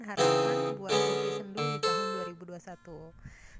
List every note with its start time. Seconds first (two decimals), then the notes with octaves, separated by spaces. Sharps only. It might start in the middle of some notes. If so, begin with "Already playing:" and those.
0.17 C#3 E3 B3 C4 D#4 C5
0.89 D3 G#3 B3 C#4
1.58 D3
1.83 A4 C5